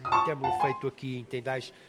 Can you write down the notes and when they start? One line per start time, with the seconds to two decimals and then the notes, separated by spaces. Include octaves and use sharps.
0.05 D#6
0.12 A5 C#6
0.44 F#5 A5
0.60 G#5 C6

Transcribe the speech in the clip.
temos feito aqui em Tendais